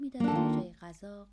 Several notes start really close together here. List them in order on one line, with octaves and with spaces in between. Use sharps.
A#3 D4 A4 D#3 F4